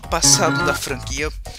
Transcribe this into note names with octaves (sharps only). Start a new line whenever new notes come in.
C#3
B2 F6
C#3
F6
F3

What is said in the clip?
passado da franquia,